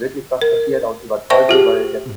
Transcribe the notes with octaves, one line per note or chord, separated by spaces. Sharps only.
A#4
C5 E5 G5 A5 C#6
F4 G4 G#4